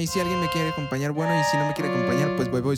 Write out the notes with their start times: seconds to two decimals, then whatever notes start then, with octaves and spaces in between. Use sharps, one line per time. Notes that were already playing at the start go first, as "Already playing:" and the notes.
0.10 C5 F5 C6
1.17 D5 D#5 G#5 A#5
1.77 F#3 F4 C#5 D5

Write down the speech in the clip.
y si alguien me quiere acompañar, bueno, y si no me quiere acompañar, pues voy, voy